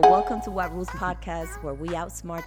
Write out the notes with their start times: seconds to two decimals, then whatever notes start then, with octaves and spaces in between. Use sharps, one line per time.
0.03 G#4 F#5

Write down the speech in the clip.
welcome to What Rules Podcast, where we outsmart